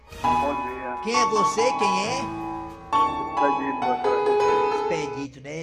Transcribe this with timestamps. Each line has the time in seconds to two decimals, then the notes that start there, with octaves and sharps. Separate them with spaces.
0.24 B2 G#5 B5
1.14 A5 C#6
1.36 A5 C#6
1.58 G#5 B5
1.81 G#5 B5
2.04 A2 E3
2.93 A5 C#6
3.37 G#5 B5
3.81 B2 F#5 A5
4.04 G#4 B4
4.26 G#4
4.40 B4
4.48 A4
4.71 A4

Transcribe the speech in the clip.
Bom dia, Quem é você? Quem é? expedito do Acaracuzinho. Expedito, né?